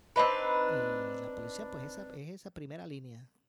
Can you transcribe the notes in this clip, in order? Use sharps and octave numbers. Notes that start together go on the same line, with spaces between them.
C4 D4 D#4 B4